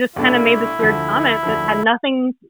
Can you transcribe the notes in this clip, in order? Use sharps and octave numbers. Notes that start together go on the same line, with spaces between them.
C2 B2 A3 D4 E4
D2 D3 F3
D2 D3 F3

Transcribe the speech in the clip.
just kind of made this weird comment that had nothing